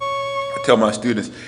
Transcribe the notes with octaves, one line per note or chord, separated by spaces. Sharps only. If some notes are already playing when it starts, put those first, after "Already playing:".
Already playing: C#5 C#6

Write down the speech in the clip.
I tell my students,